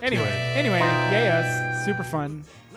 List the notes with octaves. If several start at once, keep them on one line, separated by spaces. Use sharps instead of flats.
B2 D5 E5
D#4 F4 C5 G5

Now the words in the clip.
Anyway, anyway, yay us, super fun.